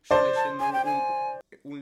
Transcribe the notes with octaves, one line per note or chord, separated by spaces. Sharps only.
C5 D5 A5
A5
G#5
G5
G#5